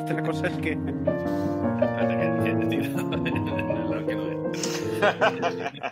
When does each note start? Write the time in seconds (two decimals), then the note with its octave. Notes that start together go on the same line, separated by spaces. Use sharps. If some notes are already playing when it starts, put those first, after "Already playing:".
Already playing: D#3 F5
0.13 D#3
0.32 F#2
0.51 F2
0.69 F2
0.88 C#3
1.07 F3 D5
1.25 G2
1.44 F3
1.63 A#2 C#5
1.82 A#2 D5
2.00 A#2 C#5
2.20 E3 C#5
2.38 A2
2.57 A2
2.76 C#3
2.95 F3
3.13 E2
3.32 G#2
3.51 G#2 C#5
3.70 E3 D5
3.88 D#3 C#5
4.07 D#3 C5
4.26 D#3 B4
4.44 F3 C5
4.63 F3 A#4
4.82 A2 A4
5.01 F3 B4
5.19 C3 A#4
5.38 F3 A4